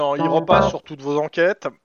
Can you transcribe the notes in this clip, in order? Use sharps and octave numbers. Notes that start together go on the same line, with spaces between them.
E3 D5
C#2 G3 A3 C5 D5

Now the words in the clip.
hein. Il repasse sur toutes vos enquêtes